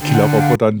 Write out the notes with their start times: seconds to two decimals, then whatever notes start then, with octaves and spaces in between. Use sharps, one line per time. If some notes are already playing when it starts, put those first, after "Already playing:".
Already playing: D3 G5
0.15 F#5
0.38 F5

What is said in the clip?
Killerrobotern,